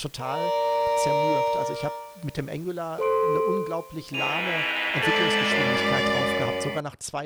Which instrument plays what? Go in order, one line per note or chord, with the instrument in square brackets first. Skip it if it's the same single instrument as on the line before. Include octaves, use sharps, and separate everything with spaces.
[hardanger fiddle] A#4 D5
[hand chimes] A4 C5 C6 D7
[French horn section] F2 G#2 E3 [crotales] D#7 F7
[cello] G#3 D5 [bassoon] A4 [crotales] A6 F#7
[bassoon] F#2 [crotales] B6 C7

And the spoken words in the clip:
total zermürbt. Also ich habe mit dem Angular eine unglaublich lahme Entwicklungsgeschwindigkeit drauf gehabt, sogar nach zwei